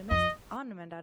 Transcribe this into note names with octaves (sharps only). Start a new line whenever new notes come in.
F2 D#5